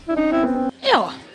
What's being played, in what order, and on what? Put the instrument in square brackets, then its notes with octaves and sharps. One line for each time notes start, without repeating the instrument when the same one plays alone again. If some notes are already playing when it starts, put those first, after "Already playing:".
[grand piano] D4 [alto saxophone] E4
[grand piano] C#4 [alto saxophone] D#4
[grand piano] C4 [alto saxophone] E4
[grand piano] B3
C4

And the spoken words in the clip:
Joo,